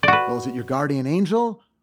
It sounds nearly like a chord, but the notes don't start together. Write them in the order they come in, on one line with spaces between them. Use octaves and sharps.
D5 F#4 B4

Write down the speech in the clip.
well, is it your guardian angel